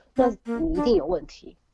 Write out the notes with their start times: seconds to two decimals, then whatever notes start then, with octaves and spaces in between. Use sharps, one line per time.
0.17 C4
0.46 A#3
0.76 D4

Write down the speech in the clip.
那你一定有问题，